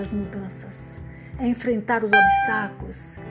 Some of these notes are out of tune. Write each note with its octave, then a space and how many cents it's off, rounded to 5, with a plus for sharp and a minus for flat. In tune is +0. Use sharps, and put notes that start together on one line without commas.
G5 +15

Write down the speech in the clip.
às mudanças é enfrentar os obstáculos,